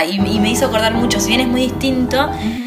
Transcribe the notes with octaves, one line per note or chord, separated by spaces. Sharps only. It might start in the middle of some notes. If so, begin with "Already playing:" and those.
F#1 F#2 E3 G3 F#5
F#5
A5
A1 G2 E3 G3 G5
G5
F#1 E2 D#3
A5
G5